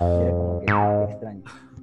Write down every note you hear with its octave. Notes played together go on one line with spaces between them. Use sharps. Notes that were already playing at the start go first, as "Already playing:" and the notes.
Already playing: F2
G#2